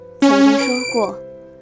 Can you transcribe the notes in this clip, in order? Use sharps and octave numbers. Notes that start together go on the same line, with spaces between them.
C#4
D7